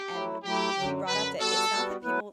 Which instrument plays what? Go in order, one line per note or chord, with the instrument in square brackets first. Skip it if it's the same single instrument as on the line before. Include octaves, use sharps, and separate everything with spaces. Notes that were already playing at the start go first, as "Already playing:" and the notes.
Already playing: [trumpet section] G4
[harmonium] F#3 A3 E4
[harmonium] F#3 A3 E4 [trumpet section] G4
[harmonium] F#2 D3 F#3
[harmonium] F#2 D3 F#3 [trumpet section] B4
[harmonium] G3 B3 F#4 [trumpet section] A4
[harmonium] G3 B3 F#4
F#3 B3 E4 B4